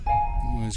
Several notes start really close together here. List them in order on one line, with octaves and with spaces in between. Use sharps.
G#5 F5 A#5